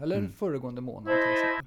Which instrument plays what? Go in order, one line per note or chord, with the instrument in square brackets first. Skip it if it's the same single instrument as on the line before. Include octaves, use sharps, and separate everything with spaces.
[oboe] E4 [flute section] C5 D#5 A5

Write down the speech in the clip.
Eller mm. föregående månad till exempel.